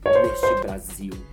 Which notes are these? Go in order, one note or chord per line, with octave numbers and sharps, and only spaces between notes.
C#5
C5
C5